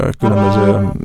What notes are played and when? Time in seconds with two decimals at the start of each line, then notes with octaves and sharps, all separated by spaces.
0.23 G3
0.28 C3
0.33 G3